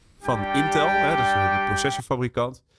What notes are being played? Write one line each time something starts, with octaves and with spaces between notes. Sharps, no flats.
G3 D4 G4 G5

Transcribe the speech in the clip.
van Intel, hè, dat is een processorfabrikant.